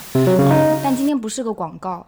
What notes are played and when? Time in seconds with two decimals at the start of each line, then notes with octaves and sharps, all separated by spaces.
0.15 C3
0.27 F#3
0.39 C#3
0.51 D#4